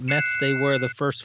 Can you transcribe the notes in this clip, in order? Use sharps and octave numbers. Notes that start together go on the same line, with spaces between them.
F#6 C7 C#7 E7